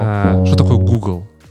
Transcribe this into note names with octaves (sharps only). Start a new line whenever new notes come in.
F#2